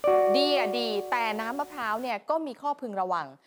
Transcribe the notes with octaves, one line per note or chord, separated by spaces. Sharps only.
F#4 D5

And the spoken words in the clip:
ดีอะดี แต่น้ำมะพร้าวเนี่ยก็มีข้อพึงระวัง